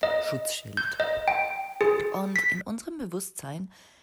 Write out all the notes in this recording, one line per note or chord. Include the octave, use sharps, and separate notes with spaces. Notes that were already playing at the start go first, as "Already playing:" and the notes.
D#5
G6
D#5
G5
G#4
B6